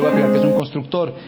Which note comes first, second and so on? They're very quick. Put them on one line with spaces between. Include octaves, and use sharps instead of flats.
C4 D#4 D4 G#3 G#4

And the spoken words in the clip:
voy a explicar que es un constructor.